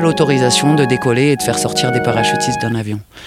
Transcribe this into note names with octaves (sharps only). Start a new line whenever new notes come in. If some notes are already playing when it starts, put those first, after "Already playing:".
Already playing: G#2 F#3 G#5
G#2 D#3 F#3 F#5
F#5
G#5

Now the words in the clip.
l'autorisation de décoller et de faire sortir des parachutistes d'un avion.